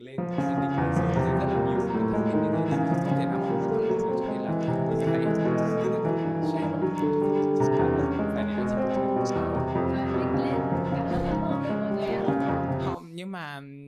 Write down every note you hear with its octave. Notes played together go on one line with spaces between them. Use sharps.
F3
C#3
C#3
E2
F3
C3
G3
A#2
F#3
A2
G#3
D#3
E3
C#3
F3
C#3
G3
A#2
A3
F#3
C4
G#3
E3
C3
A3
E3
G#3
B2
A3
F#3
E3
G2
D#3
G2
F#3
D3
G3
D3
C3
E2
C#4
G#3
G#3
B2
C4
G3
B2
E2
C3
F2
G3
B2
C#3
F#2
F3
C#3
F3
G#2
C#4
G#3
G3
A#2
C#3
F2
C3